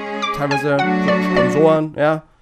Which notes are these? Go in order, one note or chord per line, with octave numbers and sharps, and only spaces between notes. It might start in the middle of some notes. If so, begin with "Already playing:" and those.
Already playing: G#3 C#4 G#4
D6
G#5
F#3 A3 D4 F#4 F#5
D5
D5